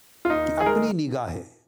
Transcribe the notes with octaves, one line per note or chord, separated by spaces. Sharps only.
F4
D#2 D#4
G#4
D#3 G#3 A#4